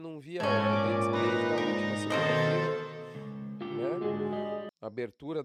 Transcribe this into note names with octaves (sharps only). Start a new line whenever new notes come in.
G#2 A3 C#4 G#6
A#2 D6
D#4 B4
G#2 A#4
B2 D#3 A#3 A4 A#4 C5 D#5
C#2
A#2 D3 F4 G4
G#2 D3 G#3 D4 F#4 G#4
G3 D#5